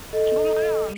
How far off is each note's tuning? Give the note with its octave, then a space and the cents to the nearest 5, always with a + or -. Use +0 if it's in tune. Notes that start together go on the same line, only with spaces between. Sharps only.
A4 +0 D#5 +0